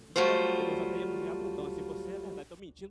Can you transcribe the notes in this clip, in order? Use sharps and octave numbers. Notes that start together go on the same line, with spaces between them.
F#3 G3 A3 F4 C5